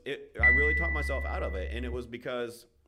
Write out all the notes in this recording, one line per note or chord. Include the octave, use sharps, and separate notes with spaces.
C#2 B6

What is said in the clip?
It, I really talked myself out of it, and it was because,